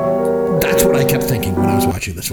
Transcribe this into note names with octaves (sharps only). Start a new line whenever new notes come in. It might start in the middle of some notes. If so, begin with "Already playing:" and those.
Already playing: E2 B2 G3 C#5 E5
A#4 C#5
C#5
B4
A#4 C#5
E2 B2 G3
E2 B2 G3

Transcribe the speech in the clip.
that's what I kept thinking when I was watching this.